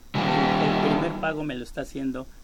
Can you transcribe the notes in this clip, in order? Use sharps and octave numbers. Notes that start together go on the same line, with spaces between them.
D#3 G3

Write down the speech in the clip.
el, el primer pago me lo está haciendo